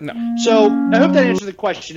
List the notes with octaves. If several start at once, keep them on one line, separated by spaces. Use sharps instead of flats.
A#3
C#4
F#3
F#4